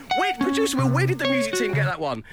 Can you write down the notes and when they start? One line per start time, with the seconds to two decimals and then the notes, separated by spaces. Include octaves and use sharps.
0.11 F#5
0.41 C#4
0.79 C3
1.25 C#5
1.53 F#4
1.73 C#3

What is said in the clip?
Where, producer Will, where did the music team get that one?